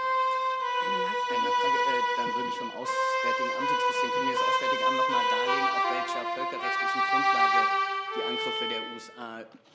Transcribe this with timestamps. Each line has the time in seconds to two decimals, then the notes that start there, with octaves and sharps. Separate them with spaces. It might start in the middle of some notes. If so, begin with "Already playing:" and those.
Already playing: C5
0.62 B4
2.86 C5
3.60 B4
4.35 C5
5.10 B4
5.47 G4
5.84 F4
6.60 G4
8.09 A4